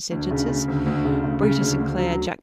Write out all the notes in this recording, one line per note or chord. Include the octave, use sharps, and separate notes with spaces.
D2
C#3
C#3
D2
D2
C#3
C#3
C#3
D2
D2
F#3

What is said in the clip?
sentences. Brita St. Clair, Jack